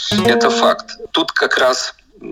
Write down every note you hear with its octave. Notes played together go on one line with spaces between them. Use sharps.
G#3
F#3
A#3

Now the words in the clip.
Это факт. Тут как раз